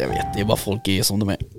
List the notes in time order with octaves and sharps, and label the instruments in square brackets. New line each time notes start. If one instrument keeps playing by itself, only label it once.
[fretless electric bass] B1 E2 C#3 [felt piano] G5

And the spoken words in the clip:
jag vet. Det är bara folk är som de är.